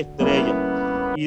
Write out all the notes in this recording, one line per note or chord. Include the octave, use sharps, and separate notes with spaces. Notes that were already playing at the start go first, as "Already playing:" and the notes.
G3 A#3 B3 C#4 E4